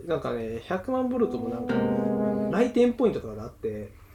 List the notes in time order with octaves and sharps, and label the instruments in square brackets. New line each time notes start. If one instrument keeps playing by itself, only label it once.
[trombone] B3
[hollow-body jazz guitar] C3 A#3 [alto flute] G#3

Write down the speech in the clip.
なんかね100万ボルトもなんかあの 来店ポイントとかがあって